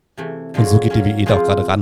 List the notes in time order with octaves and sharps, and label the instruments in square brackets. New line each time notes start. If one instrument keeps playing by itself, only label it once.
[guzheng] C3 E3 A3
D3 F3 G#3 C#4 F#4
F#3 A#3 C#4
F3 G#3 C4 F4